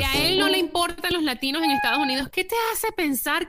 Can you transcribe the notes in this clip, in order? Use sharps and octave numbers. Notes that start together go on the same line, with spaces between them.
C#3 E3 C#4
D4 D#4
G#5